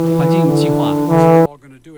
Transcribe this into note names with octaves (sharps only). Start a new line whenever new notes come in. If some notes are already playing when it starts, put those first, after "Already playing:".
Already playing: E3
D3
E3